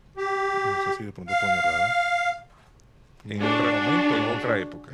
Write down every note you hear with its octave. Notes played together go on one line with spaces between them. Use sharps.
G4
F5
D4 F#4 G#4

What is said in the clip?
No sé si de pronto Toño Rada. En, otro momento. En otra época.